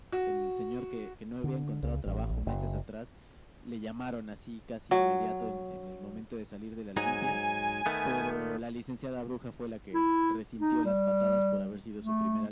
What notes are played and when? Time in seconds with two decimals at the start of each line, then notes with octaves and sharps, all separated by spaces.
0.12 F#4
1.44 D3
1.83 C#2
2.06 A1
2.30 A#1
2.47 F#1
4.91 F#3
6.97 G#2 F#3 D#4 G#5
7.86 D#3 A3 B3
9.93 E4
10.60 D#4
10.85 G3
12.00 A3